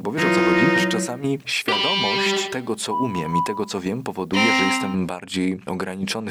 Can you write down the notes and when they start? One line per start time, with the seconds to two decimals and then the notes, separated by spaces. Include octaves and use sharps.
0.18 E3 F#3 D#4 F4
1.68 G4 B5
2.89 B5
4.34 C4 A#5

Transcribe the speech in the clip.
Bo wiesz o co chodzi? Że czasami świadomość tego, co umiem i tego, co wiem, powoduje, że jestem bardziej ograniczony